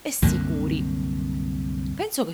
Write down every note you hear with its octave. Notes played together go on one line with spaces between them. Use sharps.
C2 F#2 D3 A#3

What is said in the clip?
e sicuri. Penso che